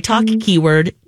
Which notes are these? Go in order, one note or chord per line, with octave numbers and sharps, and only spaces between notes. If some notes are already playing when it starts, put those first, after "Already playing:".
A3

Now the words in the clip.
talk keyword